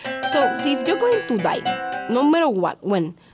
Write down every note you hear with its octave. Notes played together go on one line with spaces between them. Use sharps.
C4 E5
G5
E4
F#5
C4
E3
E3
E3
C4 F#5
G3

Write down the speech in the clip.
So, si you're going to die, no matter what, when,